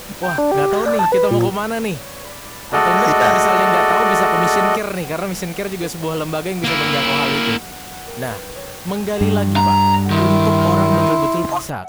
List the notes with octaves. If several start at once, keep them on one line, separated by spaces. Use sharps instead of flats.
G5
D4
G4
D5
A5
B4
A#2
G#3 A3 F#4 A4 D5 D#5
A#3 E4
G2
A#5
D#3 E4 C6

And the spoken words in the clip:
wah nggak tahu nih kita mau ke mana nih. Atau enggak Iya. misalnya nggak tahu bisa ke Mission Care nih, karena Mission Care juga sebuah lembaga yang bisa menjangkau hal itu. Nah, menggali lagi Pak, untuk orang betul-betul bisa.